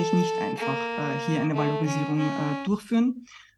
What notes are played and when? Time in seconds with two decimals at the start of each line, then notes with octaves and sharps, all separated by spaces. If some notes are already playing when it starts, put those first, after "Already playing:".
Already playing: A4
0.58 A#3
1.54 A3
1.86 C#4
2.18 C#4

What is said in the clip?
ich nicht einfach äh, hier eine Valorisierung äh, durchführen.